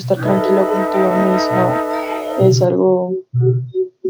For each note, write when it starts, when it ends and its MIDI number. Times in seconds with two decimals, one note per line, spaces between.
0.24 2.46 63
0.24 2.46 69
0.24 2.46 71
0.24 2.46 76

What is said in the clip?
estar tranquilo contigo mismo es algo